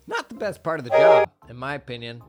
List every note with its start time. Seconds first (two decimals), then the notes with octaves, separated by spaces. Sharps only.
0.90 G4 G#4 A#4 C#5 D#5 G5